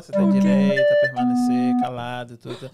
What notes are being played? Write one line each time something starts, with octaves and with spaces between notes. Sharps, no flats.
G3
D5
B3